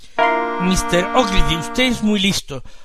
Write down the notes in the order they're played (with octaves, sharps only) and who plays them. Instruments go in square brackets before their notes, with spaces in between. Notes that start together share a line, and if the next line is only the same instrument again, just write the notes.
[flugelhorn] A#3 [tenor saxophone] D4 [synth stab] E4 F4 C6 [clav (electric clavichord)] A#4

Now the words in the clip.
Mr. Ogilvy, usted es muy listo.